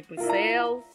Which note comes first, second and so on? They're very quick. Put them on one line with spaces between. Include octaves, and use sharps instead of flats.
F4 A#4 E4 D5 A#5